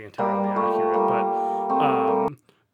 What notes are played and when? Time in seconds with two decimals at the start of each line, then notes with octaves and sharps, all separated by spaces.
0.18 G3 A#3
0.56 F3 A3
0.94 G3 A#3
1.69 A3 C4
2.07 G3 A#3